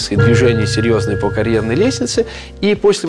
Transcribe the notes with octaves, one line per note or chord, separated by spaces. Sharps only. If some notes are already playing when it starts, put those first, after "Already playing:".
D2 G#2 C3 A#4 F6 G#6